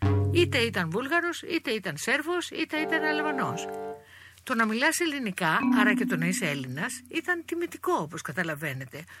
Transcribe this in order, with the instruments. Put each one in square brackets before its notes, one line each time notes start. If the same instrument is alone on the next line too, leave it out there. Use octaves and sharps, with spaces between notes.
[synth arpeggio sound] G2 C#3
[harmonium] D3 G3 G4 A4 F5
[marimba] B3 C#4